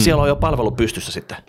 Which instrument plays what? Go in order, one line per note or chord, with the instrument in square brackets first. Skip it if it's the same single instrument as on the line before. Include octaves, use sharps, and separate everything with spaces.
[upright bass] C3
F#2
A#2
G2
B2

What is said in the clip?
siellä on jo palvelu pystyssä sitten.